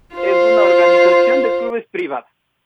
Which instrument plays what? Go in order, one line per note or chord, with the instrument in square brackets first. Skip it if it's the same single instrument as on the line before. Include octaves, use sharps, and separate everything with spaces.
[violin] F4 C5